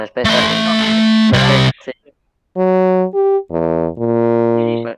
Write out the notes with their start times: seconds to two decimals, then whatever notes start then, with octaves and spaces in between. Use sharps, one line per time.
0.25 A3 C6
1.33 C3 G3
2.57 F#3
3.14 G4
3.51 E2
3.98 A#2